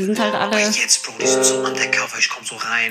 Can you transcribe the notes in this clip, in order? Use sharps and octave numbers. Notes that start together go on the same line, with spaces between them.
C5 A5 A#5
C3 G#3 A#4